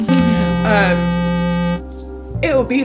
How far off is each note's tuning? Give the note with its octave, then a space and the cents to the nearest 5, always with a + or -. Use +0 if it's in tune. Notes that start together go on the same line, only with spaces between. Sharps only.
F3 -10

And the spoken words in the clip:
um, it'll be